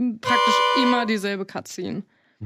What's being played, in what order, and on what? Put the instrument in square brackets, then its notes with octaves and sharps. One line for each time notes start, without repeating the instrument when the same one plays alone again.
[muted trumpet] B4 [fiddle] D5 C6